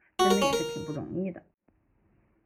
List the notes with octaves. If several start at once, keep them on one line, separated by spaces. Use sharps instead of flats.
F#4
A#4
C#4
A#4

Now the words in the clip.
真的也是挺不容易的。